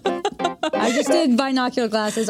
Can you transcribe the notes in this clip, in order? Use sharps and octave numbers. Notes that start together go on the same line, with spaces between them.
G3 C4 F4
F3 C4 G4
G#3 D#4 G4 C5 D#5
C#4 G4 C5 D#5